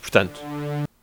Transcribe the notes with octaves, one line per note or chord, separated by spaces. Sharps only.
D3